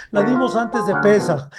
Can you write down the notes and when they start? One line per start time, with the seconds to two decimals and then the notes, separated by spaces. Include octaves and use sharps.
0.15 D3 A3 A#3 F#4
0.36 F4
0.72 G#4 C5
0.92 D2 G3 C#4 C#5 F5 F#5
1.17 B2 D#3 F3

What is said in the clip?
La dimos antes de Pesach.